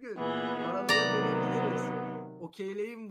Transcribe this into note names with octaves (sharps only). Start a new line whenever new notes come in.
A#2 E3 B3 G#4
C3 D#3 F#3 D5 A#5